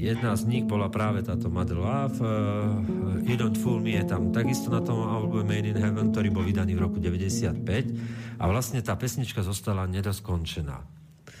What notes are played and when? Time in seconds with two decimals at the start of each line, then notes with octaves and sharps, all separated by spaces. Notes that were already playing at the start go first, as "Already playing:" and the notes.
0.01 A#2
0.28 A3
0.54 A3
0.80 A3
1.06 A#2
1.32 A#2
1.58 A#2
1.84 A3
2.10 C4
2.36 C4
2.63 A3
2.88 F#3
3.15 A3
3.40 A3
3.66 F3
3.93 F3
4.18 A3
4.44 C#4
4.71 F3
4.96 A3
5.23 F3
5.49 F3
5.75 A3
6.01 A3
6.27 G#3
6.53 G#3
6.79 G#3
7.04 G#3
7.31 A#2
7.57 A#2
7.83 A#2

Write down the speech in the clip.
Jedna z nich bola práve táto Mother Love. Uh, you Don't Fool Me je tam takisto na tom albume Made in Heaven, ktorý bol vydaný v roku 95 a vlastne tá pesnička zostala nedoskončená.